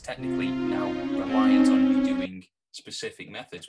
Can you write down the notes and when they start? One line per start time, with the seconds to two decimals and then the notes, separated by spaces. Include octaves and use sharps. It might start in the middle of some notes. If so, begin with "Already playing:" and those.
0.18 C3 F4
0.55 D#4
0.91 C#4
1.27 C4 D#4
1.63 C#4